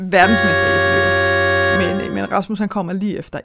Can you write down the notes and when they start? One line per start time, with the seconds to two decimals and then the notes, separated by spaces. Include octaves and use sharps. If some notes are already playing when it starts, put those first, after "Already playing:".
0.23 F#2 F4 G4 C#5 G#6 A#6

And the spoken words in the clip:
verdensmester i at bedøve. Men, øh, men Rasmus han kommer lige efter.